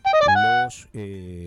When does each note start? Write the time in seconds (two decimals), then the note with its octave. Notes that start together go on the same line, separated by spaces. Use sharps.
0.06 G5
0.13 D#5
0.21 D5
0.28 G#5
0.35 F#5